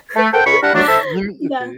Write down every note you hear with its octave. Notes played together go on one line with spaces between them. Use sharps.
A3
A4 C5 F#5 G5
C#2 B5 C#6
G3 D4 E4 A#4 F#5
F#3 A3 D4
A4 C5 E5